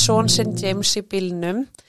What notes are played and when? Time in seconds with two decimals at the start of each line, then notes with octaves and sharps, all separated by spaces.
0.01 A#2
0.09 F3
0.17 G3
0.25 B2